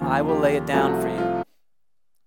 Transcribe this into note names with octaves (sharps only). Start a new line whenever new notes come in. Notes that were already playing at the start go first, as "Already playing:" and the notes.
Already playing: D#2 C#3 F3
G4
C2 C3 F3 A3 F#4
F4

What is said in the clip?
I will lay it down for you.